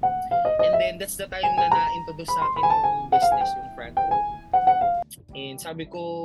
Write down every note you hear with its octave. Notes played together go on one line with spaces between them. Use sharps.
F#5
F5
D#5
D#5
E5
G#5
G#5
A#5
B5
C6
B5
G#5
A5
G#5
F#5
F5
G#5
G5
G5
G#5
F#5
F#5
F5